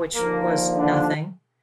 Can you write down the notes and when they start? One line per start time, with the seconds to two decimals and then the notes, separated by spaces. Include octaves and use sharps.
0.14 D#2 D3 F3 A#3 A#4
0.75 D3 D4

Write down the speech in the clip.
which was nothing?